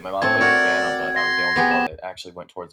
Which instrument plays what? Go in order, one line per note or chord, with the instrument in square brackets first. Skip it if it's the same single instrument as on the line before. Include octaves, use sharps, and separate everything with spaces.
[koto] A2 C4 A5 [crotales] G#6
[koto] F#4 A#4 [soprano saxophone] D5 [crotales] G#6
[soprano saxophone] C6 [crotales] A#6
[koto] B3 G4 G#4
[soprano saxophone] C4 [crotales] E7